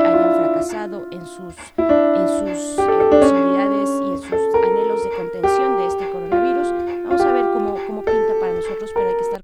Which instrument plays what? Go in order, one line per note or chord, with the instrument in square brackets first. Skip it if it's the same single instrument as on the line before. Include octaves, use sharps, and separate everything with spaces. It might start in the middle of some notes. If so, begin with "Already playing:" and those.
Already playing: [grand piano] D4 E4
F4
E4
D4
G4
A4
A4
D4
C#4
A4
A#4
G4
F4
F4
G4
A4
A#4